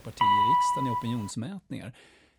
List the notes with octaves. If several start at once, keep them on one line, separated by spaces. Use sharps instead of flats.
B5